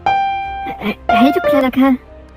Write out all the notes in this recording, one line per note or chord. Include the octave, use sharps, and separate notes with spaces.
G5
F5
D5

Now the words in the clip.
an. Hey, du kleiner Kerl.